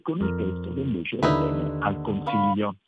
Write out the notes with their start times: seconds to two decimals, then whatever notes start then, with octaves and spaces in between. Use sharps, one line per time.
0.21 F2 A#4
1.23 D#2 D3 D#4 E4 B4
2.26 F5 B5 C#6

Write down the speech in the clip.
con il testo che invece va bene al Consiglio.